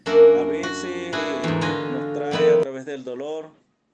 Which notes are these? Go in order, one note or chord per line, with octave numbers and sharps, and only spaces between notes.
F#2 A#3 D4 F#4 A#4 E5
F#4
A3 D4 E4 F#4 G#4 B4
E2 G#2
D3 F4 F#4 D#5 G#5
F2 D#3 B3 E5 B5